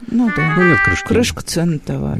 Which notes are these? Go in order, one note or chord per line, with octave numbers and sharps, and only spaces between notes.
D4
F#4
G#4
G4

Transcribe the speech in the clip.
Ну да. Ну нет крышки. Крышка ценный товар.